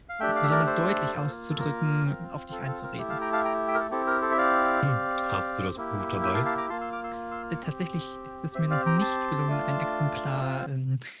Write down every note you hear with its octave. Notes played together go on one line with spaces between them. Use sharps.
F5
A3 D4 G4 E5 G5
D5 F5
E5
A#4 D5
A4 C5
A#3 F4
A4
A#4
C4 F4
A4
A4
A#4
A3 E4 G4
F5 A5
G5 A#5
F5 A5
G5 A#5
E5 G5
A#4
A4
C4 E4 G4 A4
A#4
A4 C5
E5
D5 F5
C4 G4
A#3 E4 G4
E5 G5
F5 A5
F5 A5
A#5 D6
A#3 F4 A5 C6
C6 E6
D6 F6
C6 E6
C6 E6
C4 G4
C4 G4 C5 E5
D5 F5
G5 A#5
A5 C6
A3 D4 F4
C4 F4